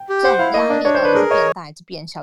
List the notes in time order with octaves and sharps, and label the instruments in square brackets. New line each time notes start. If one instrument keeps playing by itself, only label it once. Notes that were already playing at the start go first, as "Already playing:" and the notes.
Already playing: [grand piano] G5
[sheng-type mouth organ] G4
[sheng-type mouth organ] C5 [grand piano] F#5
[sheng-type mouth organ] E4 [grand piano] F5
[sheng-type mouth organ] A#3 [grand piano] D#5
[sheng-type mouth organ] D4 [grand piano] D5
[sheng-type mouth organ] D4 [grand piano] C#5
[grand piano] C5
[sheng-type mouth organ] D4 [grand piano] B4
[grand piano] G#4 [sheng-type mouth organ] A#4
[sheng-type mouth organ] C#5 [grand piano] D#5